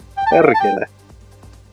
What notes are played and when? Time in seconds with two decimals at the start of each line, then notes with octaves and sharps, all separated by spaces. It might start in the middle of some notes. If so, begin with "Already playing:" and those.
0.17 G5
0.27 A5
0.32 G5
0.41 D#5
0.46 F5
0.54 A5
0.60 G5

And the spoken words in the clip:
perkele.